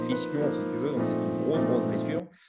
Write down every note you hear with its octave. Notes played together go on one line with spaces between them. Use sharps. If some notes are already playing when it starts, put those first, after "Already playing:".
Already playing: F3 A#3 D#4 C5
B4
F3 A#3 D#4
A#2 F3 A3 C4 D#4
A#2 F3 A3 C4 D#4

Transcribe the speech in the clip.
de l'ischion, si tu veux. Donc, c'était une grosse, grosse blessure.